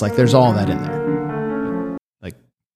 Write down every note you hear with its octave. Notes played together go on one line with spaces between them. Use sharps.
A#3
D3
F#3
D3
A#3
D3
A3
C#4
F3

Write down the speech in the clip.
Like there's all that in there. Like